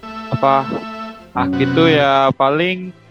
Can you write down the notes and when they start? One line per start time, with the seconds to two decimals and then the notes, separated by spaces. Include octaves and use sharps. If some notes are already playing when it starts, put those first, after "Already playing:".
0.03 A3 E5
1.35 F#2
1.53 C3 B3 F#4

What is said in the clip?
apa hak itu ya paling